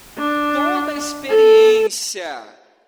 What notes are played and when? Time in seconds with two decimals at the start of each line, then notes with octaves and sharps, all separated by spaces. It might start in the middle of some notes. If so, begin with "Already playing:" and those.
0.18 D4
1.29 A4